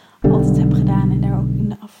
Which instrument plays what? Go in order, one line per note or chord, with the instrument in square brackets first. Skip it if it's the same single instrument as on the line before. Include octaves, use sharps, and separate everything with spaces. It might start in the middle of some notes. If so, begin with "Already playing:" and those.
[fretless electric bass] B1 D3 G3